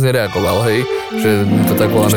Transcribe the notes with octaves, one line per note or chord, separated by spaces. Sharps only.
F#5 A5 C#6 D6
G4 A4
A3 F#5
F3 A#3 C4 D#4 F4
F4 D5